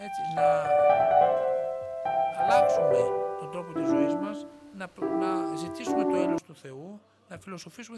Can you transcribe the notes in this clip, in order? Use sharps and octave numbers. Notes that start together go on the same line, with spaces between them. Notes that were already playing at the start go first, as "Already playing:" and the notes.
Already playing: G5
D5 F#5
D5 F#5
D5 F#5
E5 G5
E5 G5
D5 F#5
C5 E5
E5 G5
G5
D5 F#5
C5 E5
B4 D5
G4 B4
E4
D4
E4 G4
D4 F#4
D4
E4